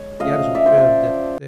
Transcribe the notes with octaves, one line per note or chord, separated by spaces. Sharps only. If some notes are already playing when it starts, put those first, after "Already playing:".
Already playing: G#3 C#5
C#3 F3 A3 D#5 F5
D5 E5
C5 D5
C5 D5